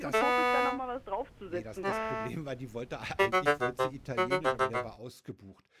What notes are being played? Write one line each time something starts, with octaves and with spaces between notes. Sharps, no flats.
A3
B3
G3
A3
G3
F#3
D3
B2
C3
F#3
F#3
C3
C3
B2